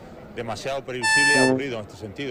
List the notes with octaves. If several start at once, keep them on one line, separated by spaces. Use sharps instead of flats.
A5
C3